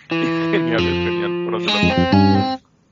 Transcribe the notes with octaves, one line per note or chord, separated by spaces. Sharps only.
E3
F2 F3
G#3
F2
C4
F2
G2 C#4
C4